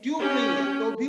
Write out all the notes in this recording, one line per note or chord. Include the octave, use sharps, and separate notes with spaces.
C#4 G4